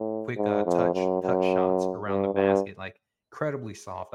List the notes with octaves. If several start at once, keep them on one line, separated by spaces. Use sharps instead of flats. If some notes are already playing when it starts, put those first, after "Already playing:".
Already playing: A2
G#2
F2
F#2
F#2
G2
G2